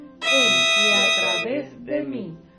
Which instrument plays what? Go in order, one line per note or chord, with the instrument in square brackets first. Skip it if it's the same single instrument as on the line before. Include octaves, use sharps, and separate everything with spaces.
[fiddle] E5 D#6